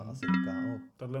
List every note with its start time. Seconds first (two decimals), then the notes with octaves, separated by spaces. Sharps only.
0.23 C4
0.28 F#3
0.34 C4